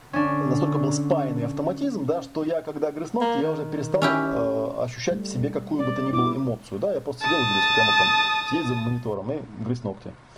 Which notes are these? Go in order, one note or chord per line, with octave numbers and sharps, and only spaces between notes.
D3 C#4 D4
A#3
D#3
C#4 E4 G4
G3 A3
G3 C4 D5
B3 D4 E4 D6
A5 D#6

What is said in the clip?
настолько был спаянный автоматизм, да, что я, когда грыз ногти, я уже перестал э, ощущать в себе какую бы то ни было эмоцию. Да, я просто сидел и грыз. Вот я мог там сидеть за монитором и грызть ногти.